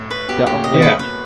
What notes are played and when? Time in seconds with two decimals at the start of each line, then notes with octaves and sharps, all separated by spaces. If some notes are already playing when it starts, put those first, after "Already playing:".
Already playing: A2
0.11 B4
0.28 B2 G4
0.37 A#2
0.46 A2 G4
0.57 A#2
0.64 D#5
0.82 B4
0.99 B4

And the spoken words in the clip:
to only Yeah.